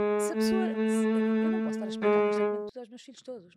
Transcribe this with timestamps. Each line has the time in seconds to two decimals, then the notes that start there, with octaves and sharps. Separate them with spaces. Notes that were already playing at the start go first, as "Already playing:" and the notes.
Already playing: G#3
0.35 A3
0.76 A3
2.01 G#3